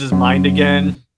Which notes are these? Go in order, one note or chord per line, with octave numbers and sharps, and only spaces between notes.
F#2